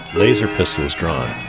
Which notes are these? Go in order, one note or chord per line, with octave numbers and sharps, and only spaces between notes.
D#4 G#4